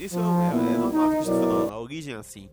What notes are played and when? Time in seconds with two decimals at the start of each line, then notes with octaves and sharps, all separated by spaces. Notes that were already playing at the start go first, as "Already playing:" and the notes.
0.14 F3
0.51 A#2 B3 E4
0.92 D#4
1.26 B2 F#3 E4 A#4 D5